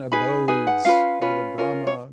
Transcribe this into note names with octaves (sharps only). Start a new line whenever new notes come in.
D#4 G#4 B4 B5
D#4 G#4 B4 G#5
F#5
C#4 F4 B4 F5
C#4 F4 B4
C#4 F4 A#4
C#5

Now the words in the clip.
abodes or the Brahma